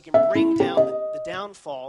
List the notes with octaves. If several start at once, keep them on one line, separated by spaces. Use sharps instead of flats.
E5
E4
G4
D#5